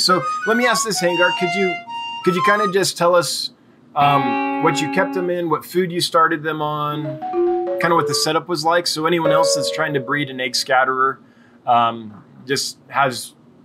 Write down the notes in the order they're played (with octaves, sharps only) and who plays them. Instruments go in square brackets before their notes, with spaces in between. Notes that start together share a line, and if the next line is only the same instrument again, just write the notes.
[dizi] C5
D#6
F#6
C#6
F#5
A#5
F5
A#5
E6
C6
D#6
[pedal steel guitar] C#4 G4
[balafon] D#4
D#5
F#5
F4
F#5
C#5
D6
A4
D6
[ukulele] A#4 C#5 D#5